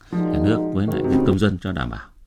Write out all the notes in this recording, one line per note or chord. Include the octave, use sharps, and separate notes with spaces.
A#2 F3 G#3 D#4 F#4
D#3 G#3 C4 F#4
C3
C#3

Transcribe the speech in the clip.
nhà nước với lại cái công dân cho đảm bảo,